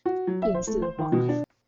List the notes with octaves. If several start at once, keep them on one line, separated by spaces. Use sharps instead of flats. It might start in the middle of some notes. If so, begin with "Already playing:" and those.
F#4
F#3
E5
C5
A3
C5
D#3
B2
D4